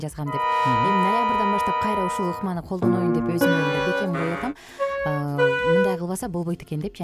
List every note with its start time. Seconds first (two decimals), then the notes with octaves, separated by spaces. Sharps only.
0.27 B3 A#4 D#5 B5
2.82 A#2
3.41 G3 C#4 B4
4.14 G2 C#3
4.80 C#5
5.39 B4